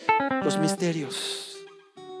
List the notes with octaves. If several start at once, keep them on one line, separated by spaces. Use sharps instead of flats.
A4
C#4
C4
G3